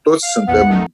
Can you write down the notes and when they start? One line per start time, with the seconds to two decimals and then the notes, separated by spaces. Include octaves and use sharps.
0.22 F5
0.47 A#1 E2 B3 F#5
0.69 D#3 A3 D#4